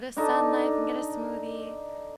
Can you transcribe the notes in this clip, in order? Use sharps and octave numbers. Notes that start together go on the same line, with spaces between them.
D4 D#4 A4